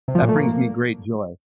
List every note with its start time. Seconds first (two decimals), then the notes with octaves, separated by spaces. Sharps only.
0.08 C3
0.15 F3
0.22 A#2
0.29 A3
0.36 A#3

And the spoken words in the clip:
that brings me great joy.